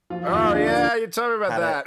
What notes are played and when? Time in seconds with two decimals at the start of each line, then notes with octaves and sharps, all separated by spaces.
0.10 F3 F4
0.32 D#2 F4
0.54 D3 D4
0.67 D4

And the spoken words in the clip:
Oh yeah, you told me about that.